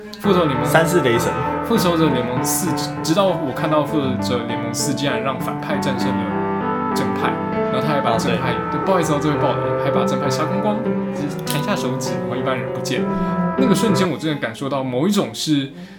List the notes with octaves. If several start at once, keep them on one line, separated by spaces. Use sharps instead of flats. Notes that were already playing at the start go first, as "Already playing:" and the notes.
E2 A4
D4
D4
E2
D4
E2
A3
D3
D3
D3
E4
D3
A3
D4
D4
A3
A3
D3
G2 F#4
G2 D4
E3 G4
B3 A4
G2 G4
E3 A4
A3
A3
E2
E2 A4
E2
F#4
G4
E2
C3 A4
C3
G3
C3
D4
G3
F#3
B3
C3
F#3
C3
F#3
G3 E4
E2
G3
C3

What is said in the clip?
复仇者联盟三是雷神。复仇者联盟四，直到我看到复仇者联盟四竟然让反派战胜了正派，然后他还把正派，对，不好意思哦，这位暴雷，还把正派杀光光，只弹一下手指，然后一般人不见。那个瞬间，我真的感受到某一种是，